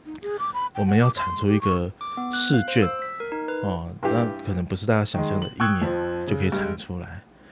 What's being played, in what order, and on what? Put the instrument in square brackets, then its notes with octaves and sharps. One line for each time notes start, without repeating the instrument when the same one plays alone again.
[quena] D#4
G#4
D6
B5
G5
F#5
D6
C6
G4
C#6
[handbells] D6
B3
F#6
F5
C5
E6
B6
A#4
D#4
B4
[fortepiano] G2 E3 G4
[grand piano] D#3 G#3
F#7
G5 C#6 D#6 E6 F#6 G#6
F2 F3
C#3
G2 G#3